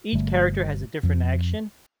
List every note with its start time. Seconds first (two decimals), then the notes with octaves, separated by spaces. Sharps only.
0.13 G1 D3 G3 A3
1.03 F2 F3